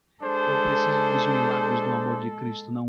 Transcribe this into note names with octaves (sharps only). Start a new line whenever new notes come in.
G#3 D4 G#4 A4 C5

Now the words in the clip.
Eu preciso dos milagres do amor de Cristo, não